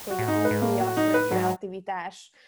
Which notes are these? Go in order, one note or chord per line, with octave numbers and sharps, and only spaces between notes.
F#4
A2
G#2 D#4
B4
G#2
A2 A#3
F#4
D#4
B4
G#2 F#3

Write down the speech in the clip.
hogy mi az, hogy kreativitás,